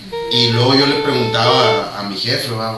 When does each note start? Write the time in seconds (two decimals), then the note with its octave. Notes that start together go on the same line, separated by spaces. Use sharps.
0.12 A#4
0.33 A#4
0.53 A4
0.67 G4
0.81 A4
1.45 A4
1.50 A#4
1.63 A4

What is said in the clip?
Y luego yo le preguntaba a, a mi jefe, ¿va?